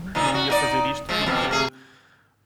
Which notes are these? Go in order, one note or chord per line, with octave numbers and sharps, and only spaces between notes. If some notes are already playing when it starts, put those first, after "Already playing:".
A#2 F3 D#4
F#4
D#4 D5
F3 G#3
F2 B2 F3
A3 G#4